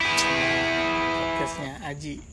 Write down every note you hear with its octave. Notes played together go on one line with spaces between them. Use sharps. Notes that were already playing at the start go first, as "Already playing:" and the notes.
E4 G#4